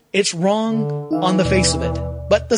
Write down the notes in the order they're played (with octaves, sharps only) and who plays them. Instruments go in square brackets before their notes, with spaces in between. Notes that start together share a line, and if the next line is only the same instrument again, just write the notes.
[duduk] D3
[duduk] E3 [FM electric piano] D#4 E5 F5
[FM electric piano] D#2 B2 D5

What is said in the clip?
It's wrong on the face of it. But the